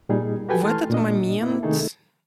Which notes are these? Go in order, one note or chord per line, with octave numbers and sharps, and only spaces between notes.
A#2 G3 D#4 G#4
F#4 G4 A4 B4 G5 G#5
E3 A3 A5 C6 F6
A#2 D4 D#5
A#3 E4
C3 D#3 A3 D#4 G#4 A4